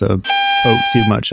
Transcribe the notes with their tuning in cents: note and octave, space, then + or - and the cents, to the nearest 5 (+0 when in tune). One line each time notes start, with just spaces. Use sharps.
G5 +30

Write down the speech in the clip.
to poke too much